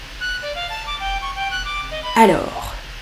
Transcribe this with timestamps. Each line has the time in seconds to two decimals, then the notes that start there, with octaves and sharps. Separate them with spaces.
0.21 F#6
0.42 D5
0.55 F5
0.70 A5
0.87 D6
1.00 G5
1.22 C#6
1.36 G5
1.51 F#6
1.65 D6
1.91 D#5
2.03 B5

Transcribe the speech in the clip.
Alors,